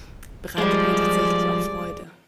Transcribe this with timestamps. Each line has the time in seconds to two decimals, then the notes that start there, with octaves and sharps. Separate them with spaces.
0.58 F3 G3 G#3 G#4 D5